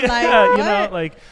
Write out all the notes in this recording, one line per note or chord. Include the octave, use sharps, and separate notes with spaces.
B4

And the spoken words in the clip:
yeah, like, you know, like